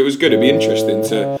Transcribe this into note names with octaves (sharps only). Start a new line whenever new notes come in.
A2
C#3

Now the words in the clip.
was good. It'd be interesting to yeah,